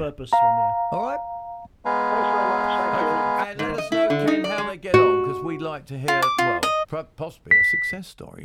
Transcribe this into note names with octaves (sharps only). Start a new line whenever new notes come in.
F5 A#5
G#3 B3 B4 F5 G#5 A#5
G#2
D#5
E4
D3
D#4
D5
G#3
F#4
F4
D6
F4
D#5
B6